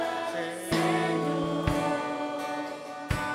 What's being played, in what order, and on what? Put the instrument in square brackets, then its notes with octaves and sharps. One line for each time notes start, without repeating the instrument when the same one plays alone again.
[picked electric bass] E3 [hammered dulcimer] A3 C#5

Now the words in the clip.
Señor,